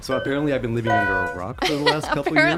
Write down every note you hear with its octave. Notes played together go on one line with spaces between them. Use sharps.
C#5
B4 C#5 F5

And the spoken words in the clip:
So apparently, I've been living under a rock for the last couple years.